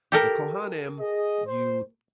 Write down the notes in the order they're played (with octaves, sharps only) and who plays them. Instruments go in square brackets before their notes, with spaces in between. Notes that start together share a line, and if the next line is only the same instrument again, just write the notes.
[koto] G4 A4 A#4
[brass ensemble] G#4 D#5
C5